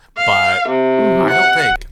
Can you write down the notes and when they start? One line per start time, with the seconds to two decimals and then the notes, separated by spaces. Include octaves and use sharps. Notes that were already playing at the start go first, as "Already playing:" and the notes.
0.18 F5
0.69 C3
1.30 F#5